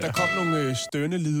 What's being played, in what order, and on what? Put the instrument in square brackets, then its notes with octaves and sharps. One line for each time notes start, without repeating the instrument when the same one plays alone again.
[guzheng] E5